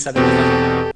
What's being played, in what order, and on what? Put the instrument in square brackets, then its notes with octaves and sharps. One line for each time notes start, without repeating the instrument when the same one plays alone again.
[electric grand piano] E2 B2 C4 [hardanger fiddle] G4 A4